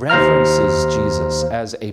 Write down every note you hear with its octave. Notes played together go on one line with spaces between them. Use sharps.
D#2 C5 F5 A#5 F6